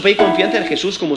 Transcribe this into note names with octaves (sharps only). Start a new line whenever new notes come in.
D#4 E4 E5 F#5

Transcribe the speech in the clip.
fe y confianza en Jesús como